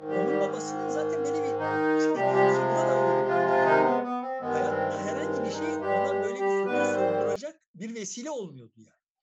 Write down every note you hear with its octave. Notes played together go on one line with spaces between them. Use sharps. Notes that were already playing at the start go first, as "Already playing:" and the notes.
Already playing: G#2 D#3
G3 G4
G3 G4
D#3 D#4
C3 F3 G3 G#3 G4
G3 G4
F3 F4
F3 F4
D#3 D#4
B3
B3
C4
G2 D#3 G#3 B3
C4
C4
C4
D#3 D#4
G3 G4
G3 G4
G3 G4
G#2 D#3 G3 B3 B4
C4 C5